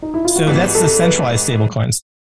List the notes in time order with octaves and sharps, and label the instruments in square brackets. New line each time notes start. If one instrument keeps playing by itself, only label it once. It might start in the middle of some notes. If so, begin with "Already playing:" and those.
[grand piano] D#4
E4
F4
F#4
[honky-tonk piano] G#2 E3 G3 B3 [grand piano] G4
[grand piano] A4
B4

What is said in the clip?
So that's the centralized stablecoins.